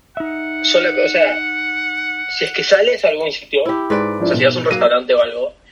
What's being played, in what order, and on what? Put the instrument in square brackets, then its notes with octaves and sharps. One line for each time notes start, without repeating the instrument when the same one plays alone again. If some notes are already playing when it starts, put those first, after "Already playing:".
[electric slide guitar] D#4 E5 [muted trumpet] F#5
[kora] E4 G4
G#2 B4 D5
[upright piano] F3 D4 E4
B2
[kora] F#3 A#3 [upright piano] D#7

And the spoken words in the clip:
Solo, o sea, si es que sales a algún sitio, o sea, si vas a un restaurante o algo,